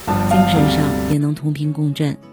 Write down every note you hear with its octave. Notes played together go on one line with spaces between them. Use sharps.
G1 G2 F3 A5
F5
D2 C3 G3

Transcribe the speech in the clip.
精神上也能同频共振，